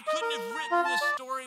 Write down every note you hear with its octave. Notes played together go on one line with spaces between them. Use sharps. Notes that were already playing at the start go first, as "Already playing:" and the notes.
D#5
A#4
A#5
F4
A5
D5